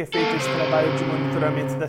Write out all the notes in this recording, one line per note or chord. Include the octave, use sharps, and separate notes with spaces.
A#3 A4
C#3 C4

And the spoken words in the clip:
é feito esse trabalho de monitoramento da